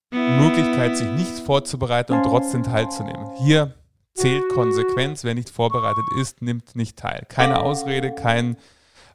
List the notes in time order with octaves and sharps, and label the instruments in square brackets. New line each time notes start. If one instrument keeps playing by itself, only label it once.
[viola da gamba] B3 E4
[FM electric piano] C#4 C5 F5 G#5 A5 C6
[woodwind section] F#4
[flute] C#6
[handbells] C#4 A4 F5 F#5 C6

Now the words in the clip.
Möglichkeit, sich nicht vorzubereiten und trotzdem teilzunehmen. Hier zählt Konsequenz. Wer nicht vorbereitet ist, nimmt nicht teil. Keine Ausrede, kein